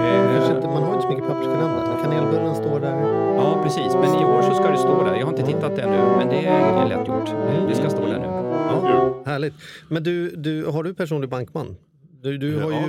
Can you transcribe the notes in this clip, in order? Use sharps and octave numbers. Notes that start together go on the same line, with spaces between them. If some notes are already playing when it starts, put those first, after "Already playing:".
Already playing: E4
G3
C3
E3
E3
C3
E4
C3 F#4
C3
C3 E4
C3
B2
B2
B2
B2
A2
E3
A2
E3
E3
A2
A4
E3 G4
G3
G4
D#3 F#4
C3
C3
F#3
B2
B2
G3
G3
C3
F#3
C3
C3
A2
G3
G3
G3 G4
B2 F#4
F#3
F#3
F#3
D#4
A2 E4
A2 C4
A2 B3
A2 C4
E4
A2 D#4
G3
A2
G3
B2
B2
F#3
B2
D#3 E4
C3
C3 F#4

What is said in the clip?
Eh. Inte, man har ju inte så mycket papperskalender, men kanelbullen står där. Ja, precis. Men i Står- år så ska det stå där. Jag har inte Ja. tittat ännu, men det är lätt gjort. Det ska stå där nu. Ja, Kul. Härligt. Men du, du, har du personlig bankman? Du, du har Ja.